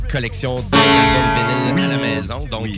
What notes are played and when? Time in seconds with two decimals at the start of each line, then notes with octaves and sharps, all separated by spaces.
0.73 C#3 A3